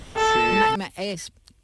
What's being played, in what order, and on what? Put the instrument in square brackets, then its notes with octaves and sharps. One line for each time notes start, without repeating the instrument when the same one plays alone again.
[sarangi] A4